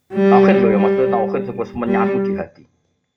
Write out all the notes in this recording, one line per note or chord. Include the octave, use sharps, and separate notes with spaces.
G3
G3
G3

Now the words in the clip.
Tauhid loh ya maksudnya tauhid sing menyatu di hati.